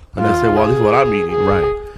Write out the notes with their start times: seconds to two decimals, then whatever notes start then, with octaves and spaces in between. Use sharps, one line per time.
0.20 F4
0.57 G#4
1.31 G#4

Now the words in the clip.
I just say, well, this is what I'm eating. Right.